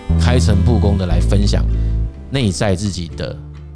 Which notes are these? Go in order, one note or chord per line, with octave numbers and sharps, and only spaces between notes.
E2
A1